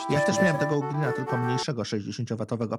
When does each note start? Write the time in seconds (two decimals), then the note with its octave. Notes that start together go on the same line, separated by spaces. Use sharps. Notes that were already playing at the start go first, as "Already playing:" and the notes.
Already playing: E4 G4
0.13 D5
0.35 D5
0.53 C#5
0.58 D5
0.80 F#4 A4
0.93 E4 G4
1.03 D4 F#4 A4
1.14 D4
1.26 F#4 G4 A4
1.42 G4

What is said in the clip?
coś ja też miałem tego Ugrina, tylko mniejszego, 60-watowego.